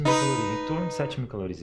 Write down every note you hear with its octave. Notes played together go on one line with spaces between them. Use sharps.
D#4 B4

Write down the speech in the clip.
mil calorias, em torno de 7 mil calorias.